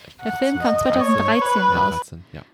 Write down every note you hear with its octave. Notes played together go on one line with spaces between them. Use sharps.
F#5
D#5
C#5
B4